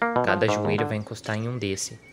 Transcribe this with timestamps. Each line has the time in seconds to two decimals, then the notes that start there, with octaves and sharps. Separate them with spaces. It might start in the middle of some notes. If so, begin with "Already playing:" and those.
0.02 A#3
0.16 B2
0.28 F3
0.48 G#2
0.65 D#2
0.78 D3